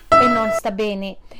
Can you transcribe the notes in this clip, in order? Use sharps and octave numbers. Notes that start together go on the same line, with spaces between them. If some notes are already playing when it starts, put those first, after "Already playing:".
E5